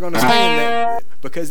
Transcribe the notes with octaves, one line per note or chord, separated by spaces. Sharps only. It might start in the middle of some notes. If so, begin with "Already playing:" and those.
A2
B2
A#3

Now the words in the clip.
going to stay in that, because